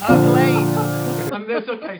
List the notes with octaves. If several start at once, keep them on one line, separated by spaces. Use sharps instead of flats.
A#2 D3 F3